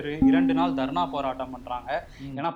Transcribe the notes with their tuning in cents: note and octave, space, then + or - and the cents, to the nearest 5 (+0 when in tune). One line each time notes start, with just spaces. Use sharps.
C4 +35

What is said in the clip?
இரு- இரண்டு நாள் தர்ணா போராட்டம் பண்றாங்க. ஏன்னா